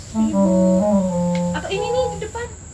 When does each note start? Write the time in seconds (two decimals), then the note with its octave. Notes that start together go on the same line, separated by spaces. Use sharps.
0.14 A3
0.31 G3
0.45 F#3
0.81 G#3
0.91 G3
0.99 F#3
1.09 F3
1.72 E3